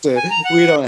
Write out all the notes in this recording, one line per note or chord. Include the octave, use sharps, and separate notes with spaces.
G#5
A#5
F#5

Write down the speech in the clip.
to we don't